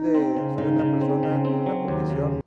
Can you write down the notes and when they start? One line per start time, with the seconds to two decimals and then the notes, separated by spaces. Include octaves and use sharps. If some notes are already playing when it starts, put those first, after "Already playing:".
Already playing: D#4
0.14 C4
0.37 C#3
0.58 C#3 D#4
0.79 C#3
1.01 C4
1.23 C#3
1.45 C4
1.66 F#3
1.88 D#2
2.10 C#3